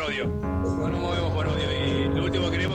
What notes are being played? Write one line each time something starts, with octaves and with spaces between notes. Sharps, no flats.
G#3
F#2
F#1
F#1
F#1
C#3
F#1